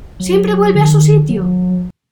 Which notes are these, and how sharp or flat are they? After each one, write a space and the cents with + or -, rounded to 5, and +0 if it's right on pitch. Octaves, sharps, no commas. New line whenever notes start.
F#3 -25
D#3 -40
F#3 -35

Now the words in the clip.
siempre vuelve a su sitio.